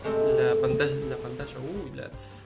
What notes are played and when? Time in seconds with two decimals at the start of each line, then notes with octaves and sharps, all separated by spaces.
0.04 C3 G#3 A3 C4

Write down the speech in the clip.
la pantalla, la pantalla, uy, la